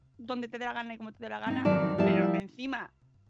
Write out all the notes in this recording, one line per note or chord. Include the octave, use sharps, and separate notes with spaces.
C4 D#4
F2 D#3 F#3 D5 A5
F3 G3 A#3 E4 D5 A5